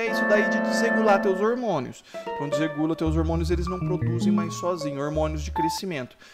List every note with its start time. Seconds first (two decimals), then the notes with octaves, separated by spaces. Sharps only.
0.07 F3 G3 A3 B3 A4 C#5
2.14 E5
2.26 A#4
2.52 D5
3.06 D#2
3.34 D#2
3.51 C#2
3.67 D6
3.81 D#3
4.02 A#2
4.21 G#3
4.38 C#6
4.81 C#5
5.15 D2
5.56 A5